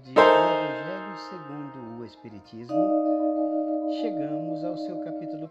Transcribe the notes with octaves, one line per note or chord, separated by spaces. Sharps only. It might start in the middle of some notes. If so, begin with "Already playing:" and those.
D#4 A4 A#4 C5 E5 G#5
D#4 D5 D#5 F5